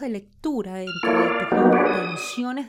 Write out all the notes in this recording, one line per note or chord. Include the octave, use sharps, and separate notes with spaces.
F6
A#3 E4 F4 A4 C#5 D5
D5 F5
F#3 A#3 B3 D#4 F#4 G4
D4 F#4 G#4 B4 C#5 D5
D#6